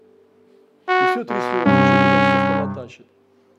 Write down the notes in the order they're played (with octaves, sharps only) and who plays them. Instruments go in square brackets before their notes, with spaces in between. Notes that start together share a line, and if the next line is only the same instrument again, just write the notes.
[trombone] F#4
B2
[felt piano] G2 C3 [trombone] C#4